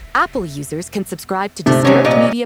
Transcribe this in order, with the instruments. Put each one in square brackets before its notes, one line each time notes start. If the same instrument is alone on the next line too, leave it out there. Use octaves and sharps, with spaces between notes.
[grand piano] C3 [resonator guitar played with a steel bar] A3
[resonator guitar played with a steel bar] D#3 F#3 C#4
A#2 D#5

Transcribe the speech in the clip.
Apple users can subscribe to Disturbed Media